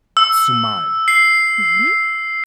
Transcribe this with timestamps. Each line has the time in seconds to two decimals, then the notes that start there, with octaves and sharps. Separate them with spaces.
0.17 E6
1.08 C7